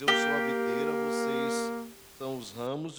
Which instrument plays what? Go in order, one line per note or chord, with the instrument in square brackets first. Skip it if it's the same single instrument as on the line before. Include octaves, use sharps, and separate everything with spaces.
[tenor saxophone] A#3 [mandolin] G4